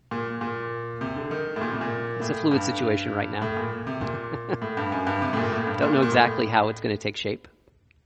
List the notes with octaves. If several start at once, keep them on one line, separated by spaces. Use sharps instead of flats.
A#2
A#2
C3
D3
D#3
A2
A#2
C3
A#2
A2
G2
A2
A#2
C3
A#2
A2
G2
F#2
G2
C3
A2
A#2
A2
G2
A#2
A#2
A#2
A2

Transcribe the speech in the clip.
It's a fluid situation right now. Don't know exactly how it's going to take shape.